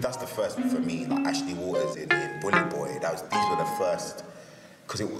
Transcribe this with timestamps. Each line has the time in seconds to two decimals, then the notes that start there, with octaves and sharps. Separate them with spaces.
0.14 A#5
0.57 B3 C4 F5
1.11 C#4 E7
1.73 C5 D5 C6
2.11 F4 G#4
2.53 F3 E4
3.32 G#4 C6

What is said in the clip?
That's the first for me. Like Ashley Walters in, in Bullet Boy. That was. These were the first. Because